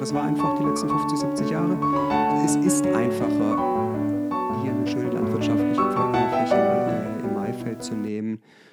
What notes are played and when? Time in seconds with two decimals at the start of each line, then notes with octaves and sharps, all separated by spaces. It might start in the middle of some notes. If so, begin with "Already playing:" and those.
Already playing: A3
0.09 D3
0.14 F#5 A5
0.28 D3
0.39 A5 C#6
0.45 C#4
0.64 A3 C#6
0.76 D6
0.82 D3
0.90 A5 C#6
1.00 D3
1.20 C#4
1.38 A3
1.56 D3
1.74 D3
1.82 C#6
1.92 C#4 B5
2.10 A3 F#5 A5
2.30 D3
2.48 D3
2.66 C#4
2.84 F#3
3.03 A2
3.20 D4
3.40 B3
3.51 C#6
3.57 F#3 G5 B5
3.75 A2
3.94 D4
4.13 B3
4.31 F#3 A5 C#6
4.50 A2
4.68 D4
4.86 B3
5.04 F#3
5.22 A2
5.41 D4
5.59 B3
5.78 G3 C#6 E6
5.96 B2 A5 C#6
6.14 E4 F#5 A5
6.32 B3 E5 G5
6.50 G3 D5 F#5
6.69 B2
6.87 E4
7.05 B3
7.24 G3
7.43 B2
7.60 E4
7.80 B3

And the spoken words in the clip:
Es war einfach die letzten 50, 70 Jahre. Es ist einfacher, hier eine schöne landwirtschaftliche äh, Fläche im, äh, im Maifeld zu nehmen